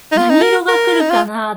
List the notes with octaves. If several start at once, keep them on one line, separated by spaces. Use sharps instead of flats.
D#4
F4
D#4
A#4
A#4
D#4
F4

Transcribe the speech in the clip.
何色が来るかな？